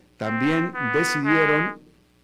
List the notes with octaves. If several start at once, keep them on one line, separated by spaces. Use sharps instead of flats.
C4
B3
G#3